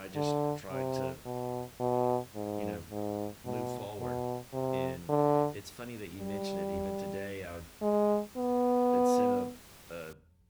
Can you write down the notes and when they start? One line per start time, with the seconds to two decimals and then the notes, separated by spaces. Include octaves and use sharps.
0.16 D3
0.71 C3
1.25 B2
1.80 B2
2.35 G#2
2.89 G#2
3.45 B2
3.99 B2
4.53 C3
5.09 D3
6.18 G3
7.82 G#3
8.37 B3